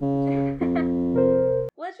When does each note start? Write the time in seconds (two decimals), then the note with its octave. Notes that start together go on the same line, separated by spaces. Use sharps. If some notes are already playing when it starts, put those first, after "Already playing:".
0.02 C#3
0.61 F2
1.14 C3 A#4 C5